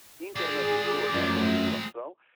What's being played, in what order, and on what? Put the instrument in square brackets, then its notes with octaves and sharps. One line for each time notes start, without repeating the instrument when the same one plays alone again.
[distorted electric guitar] G#3 C4 [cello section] F4 G#4 [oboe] D5
[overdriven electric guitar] F#2 [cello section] F3 A3